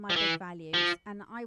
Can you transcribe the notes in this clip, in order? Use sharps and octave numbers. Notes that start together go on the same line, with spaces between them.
F3
E3
F3